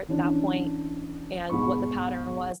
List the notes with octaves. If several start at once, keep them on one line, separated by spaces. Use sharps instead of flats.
E3 C#4 D4
G#2 B2 B5 C#6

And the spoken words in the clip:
at that point and what the pattern was.